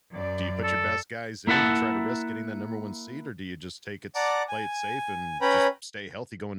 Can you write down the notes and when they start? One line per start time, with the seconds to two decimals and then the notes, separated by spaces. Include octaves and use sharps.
0.14 F#2 D5
0.63 A4
1.47 A#3 E4 E5 F#5 A5
4.15 D5 F#5 A5 A#5 D6
4.49 G#5
5.41 C#4 B4 C#5 G5 A#5 B5